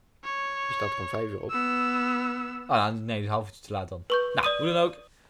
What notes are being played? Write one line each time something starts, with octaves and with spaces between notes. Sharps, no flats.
C#5
B3 E6
B4 C#6 G6
D5 D#6 D#7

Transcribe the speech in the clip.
Je staat om vijf uur op. Ah, nou, nee, een half uurtje te laat dan. Nou, hoe dan ook.